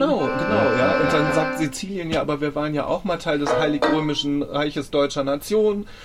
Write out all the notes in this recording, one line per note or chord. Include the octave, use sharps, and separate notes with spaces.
C4 D4
E3 B3 D#5
D#4 D5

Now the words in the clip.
Genau, genau, ja. Ja, ja, und dann ja, ja. sagt Sizilien ja, aber wir waren ja auch mal Teil des Heilig-Römischen Reiches deutscher Nation